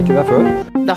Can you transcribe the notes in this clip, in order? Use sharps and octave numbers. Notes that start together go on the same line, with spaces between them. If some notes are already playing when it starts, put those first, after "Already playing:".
Already playing: F2 C3 F3
G4
G#4
F4
G4